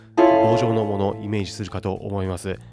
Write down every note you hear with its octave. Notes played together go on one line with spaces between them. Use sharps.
C#4 E4 F4 A4